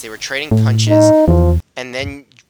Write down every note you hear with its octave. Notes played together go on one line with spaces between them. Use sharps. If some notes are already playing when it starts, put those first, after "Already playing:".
A2
D#4
E2 F3